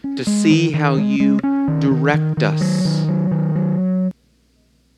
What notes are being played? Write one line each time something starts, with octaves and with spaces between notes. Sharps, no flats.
C#4
G#3
D#3
D#3
G#3
G#3
C#4
D#3
D#3
D#3
D#3
F#3
D#3
F#3
D#3
F#3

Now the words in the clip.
to see how you direct us.